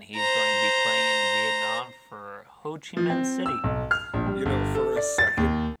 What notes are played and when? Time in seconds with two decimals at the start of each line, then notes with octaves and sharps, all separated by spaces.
0.16 C5 A#5
2.97 F3
3.10 C4
3.46 E6
3.64 B1
3.91 F6
4.14 A#1
4.26 G3
4.46 G1
4.75 A4
4.96 D5
5.18 A6
5.37 D#2